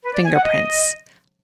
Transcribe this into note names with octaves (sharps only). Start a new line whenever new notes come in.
B4
D5
G#5
F#5
D#5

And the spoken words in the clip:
fingerprints.